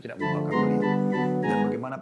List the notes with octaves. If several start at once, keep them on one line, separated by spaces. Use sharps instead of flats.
D3 F3 A3 A5 B5
D3 F3 G#3 B3 A#5 C6
D3 G3 B3 A5 B5
D3 F#3 B3 A5 B5
D#3 G#3 B3 G#5 A#5